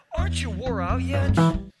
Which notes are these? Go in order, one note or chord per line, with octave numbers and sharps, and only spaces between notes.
E2
F2
F2
G2
F2
G2
E3
G3